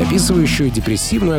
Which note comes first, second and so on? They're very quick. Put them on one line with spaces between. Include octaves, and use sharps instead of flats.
B3 E3 A#3